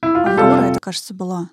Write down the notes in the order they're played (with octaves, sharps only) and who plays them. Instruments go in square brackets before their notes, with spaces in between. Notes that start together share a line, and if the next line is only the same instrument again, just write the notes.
[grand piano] E4
F4
G4
F2 C3 G3 F4 A4